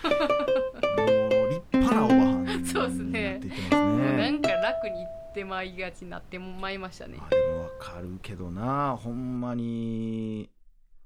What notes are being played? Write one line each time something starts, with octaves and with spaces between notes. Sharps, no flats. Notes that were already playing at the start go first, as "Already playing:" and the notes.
D5
D5
C5
D5
A4
C5
C5
C4
A3
C4
D4
E5
C5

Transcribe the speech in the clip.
もう立派なおばはんになってそうっすねいってますもうなね。んか楽に行ってまいがちになってもまいましたね。まあでもわかるけどな、ほんまに、